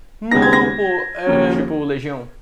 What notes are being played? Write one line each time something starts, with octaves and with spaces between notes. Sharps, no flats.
D#2 C#3 G#3 B3 D#4 A#6
G#6
A#6
D#2 C#3 F3 A#3 C#4